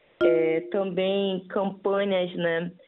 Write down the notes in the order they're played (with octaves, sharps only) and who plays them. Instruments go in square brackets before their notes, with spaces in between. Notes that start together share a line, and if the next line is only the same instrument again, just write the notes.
[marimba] F4 D#5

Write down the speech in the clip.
é, também campanhas, né,